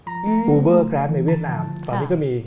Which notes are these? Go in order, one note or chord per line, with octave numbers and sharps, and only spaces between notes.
F3 A#5
A3
F#3
A3
C#3
E3
D3 A5
F3
F3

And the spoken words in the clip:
ม Uber Grab ในเวียดนาม ตอนนี้ค่ะก็มี